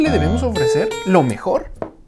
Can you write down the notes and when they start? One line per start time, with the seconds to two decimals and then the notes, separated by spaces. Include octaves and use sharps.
0.06 E2
0.56 A4
0.91 A#4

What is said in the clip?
le debemos ofrecer lo mejor.